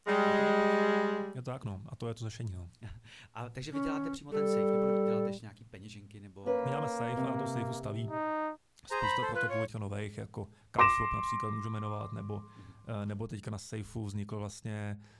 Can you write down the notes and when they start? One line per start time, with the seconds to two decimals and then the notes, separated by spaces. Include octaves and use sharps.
0.07 G3 G#3
3.72 C#4
4.32 G3 A4
6.46 A#3 C#4 B4
7.17 C3
8.10 D#4
8.91 G#4 C5 A#5
9.02 B5
9.22 A4 C5
9.34 F4 B4
9.49 C#5
10.79 C6 D6 A#6 E7